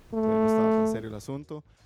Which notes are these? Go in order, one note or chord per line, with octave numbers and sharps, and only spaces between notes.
A3